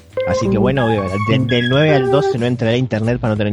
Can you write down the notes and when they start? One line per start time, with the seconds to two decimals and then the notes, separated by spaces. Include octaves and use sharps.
0.17 C5
0.45 G3
0.77 G#5
0.98 C#6
1.31 C3
1.49 G#6
1.88 G4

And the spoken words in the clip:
Así que bueno, de- del 9 al 12 no entraré a internet para no tener